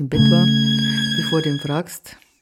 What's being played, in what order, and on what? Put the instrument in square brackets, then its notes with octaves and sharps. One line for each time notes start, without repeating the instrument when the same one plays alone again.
[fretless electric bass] C#3 A3 [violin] G#6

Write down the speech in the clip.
im Bett war, bevor du ihn fragst,